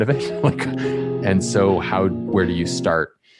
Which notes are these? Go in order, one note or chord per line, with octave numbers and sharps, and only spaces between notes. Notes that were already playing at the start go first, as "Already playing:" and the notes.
F3 G#4
F3
C3
C3
F3 G#4
F3
A#2
A#2
F3
F3
A#2
A#2
F3 A#4
F3
C3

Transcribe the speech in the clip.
of it. like, and so how, where do you start?